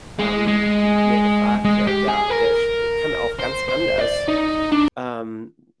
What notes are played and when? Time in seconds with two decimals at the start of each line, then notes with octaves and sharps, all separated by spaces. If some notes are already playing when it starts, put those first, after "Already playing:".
0.19 G#3
0.48 G#3
1.65 G#3
1.87 G4
2.08 G#4
2.30 A#4
3.40 C5
3.69 C5
3.99 D5
4.28 D#4
4.72 D4